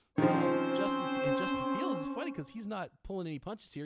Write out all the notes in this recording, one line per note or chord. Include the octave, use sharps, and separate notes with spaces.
D#3 F3 C4 C#4 C5